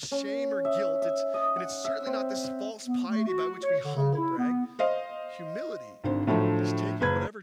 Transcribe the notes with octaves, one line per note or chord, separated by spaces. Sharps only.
C#4
E5
E5
D#5
F#5
E5
C4
B3
A3
F#4
C#5
D3
C#3
E4
B3
C5 D#5 F5
G#1 D3 C5
A2 D3 F3 F#3 A3
F#1 B4 G#6